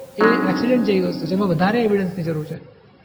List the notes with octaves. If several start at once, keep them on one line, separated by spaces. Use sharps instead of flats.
F#3 G#3 C4 D4 D#4